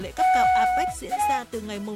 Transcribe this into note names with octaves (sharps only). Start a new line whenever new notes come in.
F#5
F#5
G#5